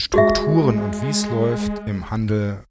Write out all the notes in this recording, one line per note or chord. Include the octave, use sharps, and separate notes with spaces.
G#3 F#4 G#4 E5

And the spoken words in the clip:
Strukturen und wie es läuft im Handel